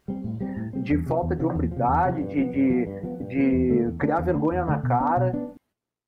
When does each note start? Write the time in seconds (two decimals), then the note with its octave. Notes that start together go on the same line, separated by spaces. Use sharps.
0.08 G3 C4
0.24 A2
0.40 G3 C4
0.57 A2
0.73 G3 C4
0.90 E2
1.06 C3 F3
1.22 E2
1.40 C3 F3
1.55 E2
1.72 C3 F3
1.88 E2
2.05 C3 F3
2.21 G2
2.38 F3 B3
2.54 G2
2.70 F3 B3
2.87 G2
3.03 F3 B3
3.20 G2
3.36 F3 B3
3.53 E2
3.69 D3 A3 D4
3.85 E2
4.02 D3 A3 D4
4.19 E2
4.35 D3 A3 D4
4.51 E2
4.68 D3 A3 D4
4.83 B2
5.00 B3 D4
5.16 B2
5.33 B3 D4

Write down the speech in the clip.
De falta de hombridade, de, de, de criar vergonha na cara.